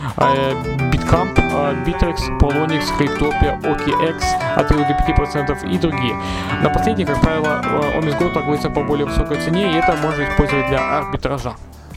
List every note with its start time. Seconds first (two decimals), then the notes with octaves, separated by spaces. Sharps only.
0.21 E2 B4
0.35 B4
0.50 E2 A4
0.64 A4
0.79 E2 G4
0.98 A4
1.07 C3
1.16 A4
1.36 E2 G4
1.64 F#3
1.93 F#3
2.22 C3
2.49 D3 G4
2.69 D4
2.79 F#3
2.87 E4
3.07 D2 A4
3.15 G4
3.24 F#4
3.31 F#3 G4
3.64 D3 G4
3.78 A4
3.88 C5
3.92 F#3 B4
4.06 G4
4.21 D3 F#4
4.40 E4
4.49 D3
4.59 A4
4.72 E4
4.78 D3 F#4
5.06 G3
5.35 G3
5.64 F#2
5.92 G3
6.21 F#2
6.49 D3 F#4
6.78 F#2
7.07 B1 E4
7.25 D4
7.35 B1
7.44 B3
7.63 A2 C4
7.82 D4
7.92 A2
8.02 D4
8.12 E4
8.20 B1 F#4
8.49 B1
8.77 A2
9.07 E3
9.34 E2 D4
9.53 E4
9.63 C4
9.73 F#4
9.82 F#5
9.92 D3 E5
10.02 E5
10.11 D5
10.20 G3
10.30 D5
10.49 C4 D5
10.77 G3 E5